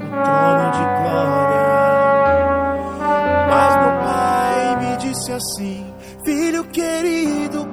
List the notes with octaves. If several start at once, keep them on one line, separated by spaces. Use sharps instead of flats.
C#4
B3
C#4
D4
C#4
B3